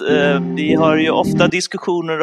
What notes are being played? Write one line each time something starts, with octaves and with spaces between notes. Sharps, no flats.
F3 C4 G4
D#3 G3 C4 D#4 G4
D#3 G3 A#3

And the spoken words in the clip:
Eh, vi har ju ofta diskussioner